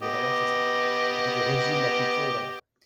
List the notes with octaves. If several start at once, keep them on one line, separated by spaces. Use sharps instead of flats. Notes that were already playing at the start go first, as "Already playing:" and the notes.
B3 G4 D#5